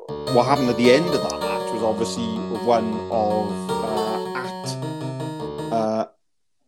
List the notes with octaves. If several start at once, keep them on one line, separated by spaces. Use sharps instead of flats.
D2
C3 C5 D#5
D2
D5 F#5
D2
F#3 C5 D#5
D2 D5
C5 D#5
D2
F#3 A#4 D5
F#3
F#2
F#2
F#2
F#2
F#3
F#2
F#2
F#2
F#3
F#2
D2 G4 A#4
F#3
F#4 A4
F#3
F#3
F#3
C3
D#3
C3
D#3
D2
D#3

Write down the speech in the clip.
what happened at the end of that match was obviously one of uh, at uh,